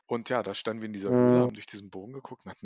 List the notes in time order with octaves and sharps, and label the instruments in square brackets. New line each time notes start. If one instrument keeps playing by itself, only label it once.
[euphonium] B2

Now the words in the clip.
Und ja, da standen wir in dieser Höhle, haben durch diesen Bogen geguckt und hatten